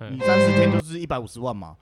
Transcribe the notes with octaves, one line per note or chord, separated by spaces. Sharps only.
G#2 G3 C5